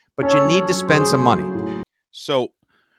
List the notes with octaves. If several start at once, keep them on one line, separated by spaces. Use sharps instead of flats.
C#4 A4 C#5
F#3
F#3
C#3 G#4 C5
A3
F#3
A2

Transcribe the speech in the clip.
but you need to spend some money. So